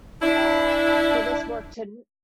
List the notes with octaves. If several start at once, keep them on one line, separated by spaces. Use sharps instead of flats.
D4 E4